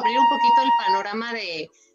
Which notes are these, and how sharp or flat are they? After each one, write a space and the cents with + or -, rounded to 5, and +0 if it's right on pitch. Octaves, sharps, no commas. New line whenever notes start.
A#5 +10